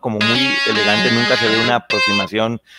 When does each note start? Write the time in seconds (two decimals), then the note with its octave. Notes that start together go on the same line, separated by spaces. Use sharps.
0.22 G#3
0.35 C#4
0.76 G#3
1.91 C5